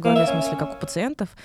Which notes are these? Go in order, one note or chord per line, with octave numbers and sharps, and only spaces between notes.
A#3
E5
C#4